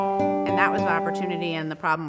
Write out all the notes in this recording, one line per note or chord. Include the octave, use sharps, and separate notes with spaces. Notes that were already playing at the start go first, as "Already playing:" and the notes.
Already playing: G3
D4
G3
G3